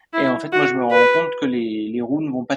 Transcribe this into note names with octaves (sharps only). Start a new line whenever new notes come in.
E4
F#4
B4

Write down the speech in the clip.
Et en fait, moi, je me rends compte que les, les roues ne vont pas